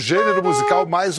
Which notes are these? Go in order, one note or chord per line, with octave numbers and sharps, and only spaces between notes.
C#5
G#4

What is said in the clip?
gênero musical mais